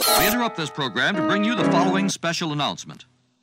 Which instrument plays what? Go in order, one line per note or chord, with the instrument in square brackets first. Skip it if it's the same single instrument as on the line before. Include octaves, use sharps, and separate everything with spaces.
[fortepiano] A4 D#5 E5 F#5 G#5
D#4
E3 G3 C#4